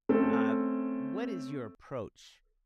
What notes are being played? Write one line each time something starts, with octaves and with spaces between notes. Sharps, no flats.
A3 C4 C#4 A4